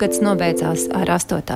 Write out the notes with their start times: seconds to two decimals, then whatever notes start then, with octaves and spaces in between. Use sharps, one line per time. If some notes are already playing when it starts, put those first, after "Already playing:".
0.04 C4 F4 A4 D5
0.32 C5
0.46 C4 F4 A4 B4
0.88 C4 F4 A4